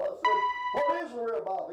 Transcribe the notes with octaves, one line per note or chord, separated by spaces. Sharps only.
B5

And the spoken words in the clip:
I said, What is the real Bible?